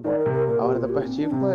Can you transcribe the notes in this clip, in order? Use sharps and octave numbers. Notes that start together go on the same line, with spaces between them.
D#3 D5
A#4
C3
A#4
A#2 A#4
G4
F4
G4
C4
D4
C3 C4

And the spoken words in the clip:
boa. A onda da partícula,